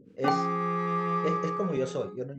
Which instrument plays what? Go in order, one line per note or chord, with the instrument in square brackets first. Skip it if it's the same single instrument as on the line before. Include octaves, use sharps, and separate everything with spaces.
[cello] F3 [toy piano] C#4 G5 [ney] G#4 [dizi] D6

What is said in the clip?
es, es, es como yo soy. Yo no,